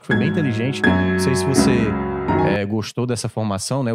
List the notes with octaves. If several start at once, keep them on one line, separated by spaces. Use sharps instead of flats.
G#2 F#3 G#6
F#2 F#3 G#6
C#2 C#3 F#3
F#2 D#3 F#3 A#5
G#5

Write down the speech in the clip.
que foi bem inteligente. Não sei se você é, gostou dessa formação, né?